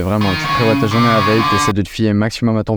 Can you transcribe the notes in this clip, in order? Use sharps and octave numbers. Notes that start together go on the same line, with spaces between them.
D#3
C#3
C3
C#3
D3